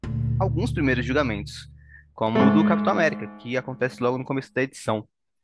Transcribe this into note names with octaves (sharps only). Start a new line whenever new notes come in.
D2 A#2
G#2 A3